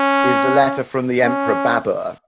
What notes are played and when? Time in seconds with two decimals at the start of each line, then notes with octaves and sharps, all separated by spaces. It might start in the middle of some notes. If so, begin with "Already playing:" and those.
Already playing: C#4
1.23 C#4